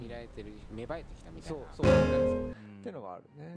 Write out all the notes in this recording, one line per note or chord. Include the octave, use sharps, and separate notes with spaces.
E1 D#2 G#2 C#4 C5 D#7